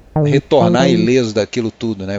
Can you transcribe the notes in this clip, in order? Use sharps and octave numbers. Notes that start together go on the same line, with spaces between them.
D#3
D3
F3
F3